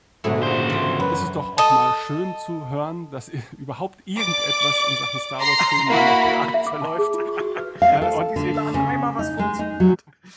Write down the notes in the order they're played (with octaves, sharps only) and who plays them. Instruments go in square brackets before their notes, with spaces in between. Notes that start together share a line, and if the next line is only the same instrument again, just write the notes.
[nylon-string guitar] G#2 D3 F#3 [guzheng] A3 E4 G#4
[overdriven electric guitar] C#2 C5
[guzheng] E3 G5
[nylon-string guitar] F#2 [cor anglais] B4
[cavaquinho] A4 D#5
[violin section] D5 D6
A#5 C6 C7
A#3 E4 F#4 B5
[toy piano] E5
D6
A5
G#4
F4
C#6
F#4
B4
[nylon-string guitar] F5
A4
D3
C#3
D#4
G#3
D#4
F#3